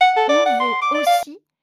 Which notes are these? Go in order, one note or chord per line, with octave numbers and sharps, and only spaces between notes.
F#5
A4
D5
F#5
C6
D6
D5
F5